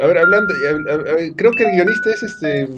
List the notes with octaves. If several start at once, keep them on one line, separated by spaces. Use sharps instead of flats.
F6
E7
F5
F#6
D#5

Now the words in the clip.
a ver, hablando, a- a- a- creo que el guionista es este,